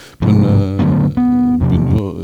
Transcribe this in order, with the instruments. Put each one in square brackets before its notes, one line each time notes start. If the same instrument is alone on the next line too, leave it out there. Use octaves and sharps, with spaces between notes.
[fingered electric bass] G#2 C3 F3 A3
D3 F#3 A3 B3
B3
E2 C3 F3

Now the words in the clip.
men uh, jo,